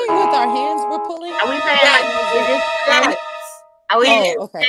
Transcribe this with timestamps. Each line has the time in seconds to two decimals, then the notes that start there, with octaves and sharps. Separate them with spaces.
0.08 G#3 E4 D#5 E5
1.31 D#5 E5 A#5 D#6 A6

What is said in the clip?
saying with our hands we're pulling? Are we saying Yeah, like, is is it- this? Yes. Are we Oh, okay.